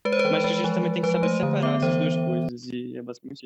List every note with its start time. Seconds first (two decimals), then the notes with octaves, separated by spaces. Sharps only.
0.05 G#3 B4
0.13 C5
0.19 B4
0.25 E3
0.44 G#3
0.64 F3
0.83 G#3
1.03 F3 B4
1.23 A3 C5
1.43 D3
1.63 B3 E5
1.82 E3 C5